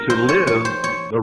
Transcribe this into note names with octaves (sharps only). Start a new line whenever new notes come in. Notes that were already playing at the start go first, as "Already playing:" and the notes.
Already playing: A#4
C5
C#5
C#5
C5
C#5